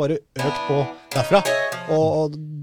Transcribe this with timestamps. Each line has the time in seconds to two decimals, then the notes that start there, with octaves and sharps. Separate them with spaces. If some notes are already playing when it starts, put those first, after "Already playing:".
0.39 E3 B3 D4
1.11 C#3 D#4
1.45 G#4 C#5 D#5 E5
1.72 F3